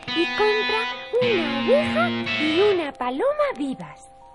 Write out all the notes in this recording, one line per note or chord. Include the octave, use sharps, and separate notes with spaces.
B3
A#2
C#5 E5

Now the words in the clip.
y compra una oveja y una paloma vivas.